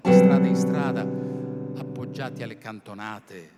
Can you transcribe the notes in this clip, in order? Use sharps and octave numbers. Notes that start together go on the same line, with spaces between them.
B2 D3 F#3 G3 C4 A5